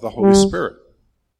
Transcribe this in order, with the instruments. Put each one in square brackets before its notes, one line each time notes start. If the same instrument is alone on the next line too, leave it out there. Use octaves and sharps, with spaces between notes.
[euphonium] G3